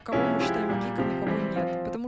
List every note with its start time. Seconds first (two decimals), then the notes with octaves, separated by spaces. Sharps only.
0.12 C3 F3 G#3 C#4 E4
0.40 F3 G#3 E4 G4
0.69 A#2 G3 A#3
0.98 C3 F3 C4 G4
1.26 E3 G3 C4 G4
1.55 F3 C4 F4